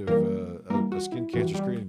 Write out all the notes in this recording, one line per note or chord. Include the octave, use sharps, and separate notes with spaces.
G2 E3 G3 A#3 A#4
G2 E3 G3 A#3 A#4
F#4
E4
F#2 E3 G3 F#4
G3 G4